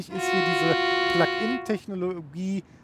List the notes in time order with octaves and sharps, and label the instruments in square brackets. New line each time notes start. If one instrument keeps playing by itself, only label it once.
[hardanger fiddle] F4 F#4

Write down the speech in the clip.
ich, ist hier diese Plug-in-Technologie